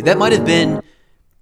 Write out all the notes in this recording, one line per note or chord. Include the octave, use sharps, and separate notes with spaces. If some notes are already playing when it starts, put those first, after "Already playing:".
Already playing: F2 D#3 G#4
F#3
A#2
G#3
C4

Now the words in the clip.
That might have been,